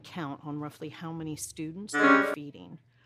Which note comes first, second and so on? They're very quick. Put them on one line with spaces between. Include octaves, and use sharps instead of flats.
D3 G#3 C#4 G3